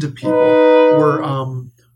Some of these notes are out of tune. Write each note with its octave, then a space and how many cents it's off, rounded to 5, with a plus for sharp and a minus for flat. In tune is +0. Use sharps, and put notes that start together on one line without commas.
D#4 +0 B4 +0